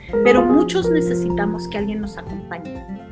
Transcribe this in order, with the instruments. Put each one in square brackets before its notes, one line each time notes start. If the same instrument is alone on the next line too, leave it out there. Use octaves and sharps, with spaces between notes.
[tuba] G#3 [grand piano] A#4
[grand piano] G#4
F4
[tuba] F3 [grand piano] G#4
[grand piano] A#4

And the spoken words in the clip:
Pero muchos necesitamos que alguien nos acompañe.